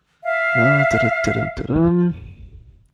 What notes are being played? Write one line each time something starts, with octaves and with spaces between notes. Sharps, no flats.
E5 F5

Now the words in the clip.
Ja, da, da, da.